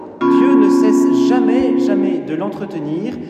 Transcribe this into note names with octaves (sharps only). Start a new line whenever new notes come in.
B3 C#4 F4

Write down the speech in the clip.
Dieu ne cesse jamais, jamais de l'entretenir,